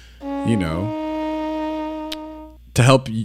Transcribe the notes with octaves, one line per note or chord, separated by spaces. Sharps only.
C#4
D#4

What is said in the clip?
you know, to help